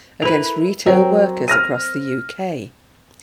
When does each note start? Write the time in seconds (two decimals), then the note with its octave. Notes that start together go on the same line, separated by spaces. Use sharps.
0.22 E4 A#4 B4 F7
0.86 F#3 C4 A#4
1.48 F6 A#6 D#7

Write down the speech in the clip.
against retail workers across the UK.